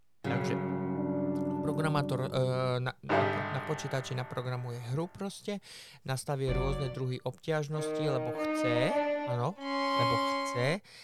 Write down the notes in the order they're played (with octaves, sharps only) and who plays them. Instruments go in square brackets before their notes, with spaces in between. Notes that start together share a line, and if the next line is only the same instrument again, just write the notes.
[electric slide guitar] G2 F#3 [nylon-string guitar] C#3
[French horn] D4
[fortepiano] G#1 D3 G3 G#4 E5
[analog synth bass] F#1 [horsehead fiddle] F#3 D5
[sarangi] D#3
D#4
D4
[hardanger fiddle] C#4 C6